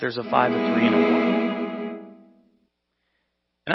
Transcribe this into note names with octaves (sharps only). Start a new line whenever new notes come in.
G3 G#3 A#3 B3 E4 G#4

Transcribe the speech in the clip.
there's a five, a three, and a one. And